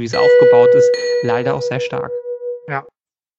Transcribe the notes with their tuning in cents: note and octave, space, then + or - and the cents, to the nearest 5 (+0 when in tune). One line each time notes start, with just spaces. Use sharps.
B4 -15
B4 -35